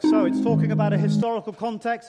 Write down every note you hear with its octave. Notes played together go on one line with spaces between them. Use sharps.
C4 D#4
G#3
D#3
D#3
G#3